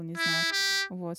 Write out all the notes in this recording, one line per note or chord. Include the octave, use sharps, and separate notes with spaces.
E4
G4